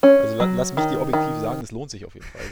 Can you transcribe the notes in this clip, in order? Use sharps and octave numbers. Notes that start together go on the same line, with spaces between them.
C#4
F#3
D#3
D#3